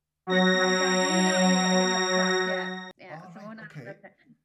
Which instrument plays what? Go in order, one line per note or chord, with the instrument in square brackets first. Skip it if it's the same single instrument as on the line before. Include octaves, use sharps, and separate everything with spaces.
[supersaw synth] F#3 A#6